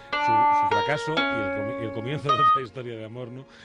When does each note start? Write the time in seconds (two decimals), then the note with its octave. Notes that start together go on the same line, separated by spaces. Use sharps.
0.13 D4
0.71 A#4
1.17 C#4
2.29 D#5